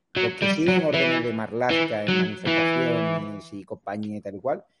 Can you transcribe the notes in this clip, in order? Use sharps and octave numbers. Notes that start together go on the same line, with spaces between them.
F#3
G3
F#3
E3
E3
F#3
E3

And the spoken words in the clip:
los que siguen órdenes de Marlasca en manifestaciones y compañía y tal y cual,